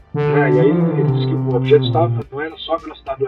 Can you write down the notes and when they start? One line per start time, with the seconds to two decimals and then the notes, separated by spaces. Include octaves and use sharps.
0.14 D3
0.60 E3
0.71 F3
0.81 E3
0.92 D3
1.06 C3
1.85 A#2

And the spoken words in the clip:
né? E aí ele, ele disse que o objeto estava, não era só a velocidade do